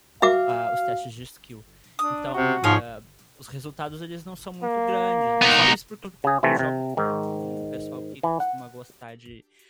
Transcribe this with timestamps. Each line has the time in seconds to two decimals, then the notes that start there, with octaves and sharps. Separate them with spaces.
0.22 F#4 E5 F5 D6
1.99 D4 D#6
2.34 C3 F#4
2.64 G#2 F3 G#4 C#5
4.63 A#3
5.42 B3 D#4
6.24 C#3 G#4
6.43 C3 E3 A3 C4
6.59 C3
6.97 G#2 D#3
8.23 E3
8.40 F#5